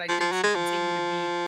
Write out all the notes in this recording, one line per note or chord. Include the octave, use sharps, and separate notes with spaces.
F3
F3
F#3
G#3
F3